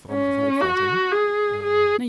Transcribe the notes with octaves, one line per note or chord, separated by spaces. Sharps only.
C#4
F#4
G#4
G#4